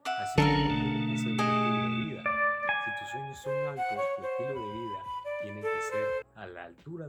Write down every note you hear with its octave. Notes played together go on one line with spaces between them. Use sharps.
E5 F#5 D6
A1 D3 F#3 C#4 A4 A#4 F5
B2 A3
G4 G#4 D#5
D5
G#5
C5
F#5
C#5
C5
B5
B5
D5
A4
C5